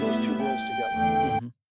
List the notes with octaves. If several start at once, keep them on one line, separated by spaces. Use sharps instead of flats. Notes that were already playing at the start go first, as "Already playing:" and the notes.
Already playing: A2 G3 B3 E4 E5
G5
E2 D3 A3